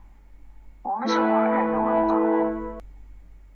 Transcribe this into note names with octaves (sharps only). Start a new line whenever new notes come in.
A3 E4 B4